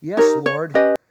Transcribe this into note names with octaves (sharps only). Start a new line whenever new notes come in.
D#4 G4 A#4 C#5
C#5
C#4 G4 B4 D#5